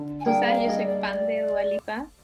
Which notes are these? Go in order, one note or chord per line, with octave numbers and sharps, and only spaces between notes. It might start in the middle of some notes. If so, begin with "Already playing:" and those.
Already playing: D3
G#5
G3 A#3 D4 G#4 G5
F5
G3 D4 G#4 D#5
D5